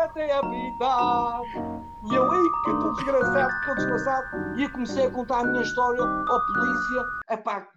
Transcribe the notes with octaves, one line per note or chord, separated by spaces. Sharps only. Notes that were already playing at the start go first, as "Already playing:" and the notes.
Already playing: A#5
F#3 A#3 D#4 A#5
F#2 D#3 A3 C4 F#4 A#5
F#2 F#3 A#3 D#4 F#4
A#2 F#3 A#3 D#4 D6
D#6
D6
A#5
G2 D#3 A3 D4 C6
A#2 F#3 A#3 F#4 F#6
G6
A6
A6
C3 D#3 G3 C4 D#4 G6
F#2 D#3 G3 D4 F#4
A2 G3 D4 F#4
D3 A3 D#4 F#4 F#6
D#3 G3 C4 D#4 G4 D6
D#6
G2 F#3 A#3 F#6